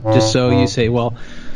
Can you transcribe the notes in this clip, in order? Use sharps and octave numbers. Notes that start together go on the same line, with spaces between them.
A2
G2